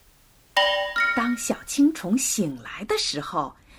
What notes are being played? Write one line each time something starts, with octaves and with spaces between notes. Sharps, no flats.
D5 G5 B5 A#6 F#7 G7
F6 A#6 C#7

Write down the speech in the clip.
当小青虫醒来的时候，